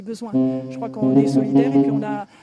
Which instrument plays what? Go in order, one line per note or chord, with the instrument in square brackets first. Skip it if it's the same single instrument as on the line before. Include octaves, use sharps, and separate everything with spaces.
[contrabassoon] C3
C3
C#3
C3
C#3
C#3